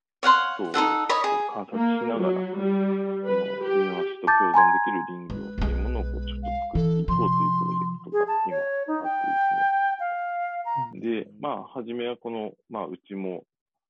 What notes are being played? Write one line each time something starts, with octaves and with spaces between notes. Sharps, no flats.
C#5 F5 F#5 C6
D#4 F4 A4 F#5
C#5 D#5 B5
G#4
A#3
F#3
G3
B4
G4
A5 D6 G6 A6
G#5 A#5 C6 G#6
G#3 B4
B1 G#3
F5
E3 A4
C3 F3 C6
G#4
A5
C#5
D#4
G5
F5
A#5